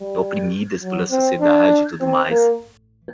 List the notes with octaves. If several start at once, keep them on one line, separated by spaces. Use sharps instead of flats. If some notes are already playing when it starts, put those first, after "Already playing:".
Already playing: G3
F#3
C4
D4
C4
A#3